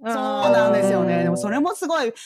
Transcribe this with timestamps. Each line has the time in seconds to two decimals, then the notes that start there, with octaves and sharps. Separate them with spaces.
0.42 B2 D5 A5 A#5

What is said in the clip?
そうなんですようね。んでもそれもすごい。